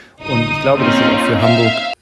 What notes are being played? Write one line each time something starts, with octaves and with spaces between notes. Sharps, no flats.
G1 D#4 D#6
A#3 C4 C#4 D#4 F4
E5 F5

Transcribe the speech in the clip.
Und ich glaube, dass das auch für Hamburg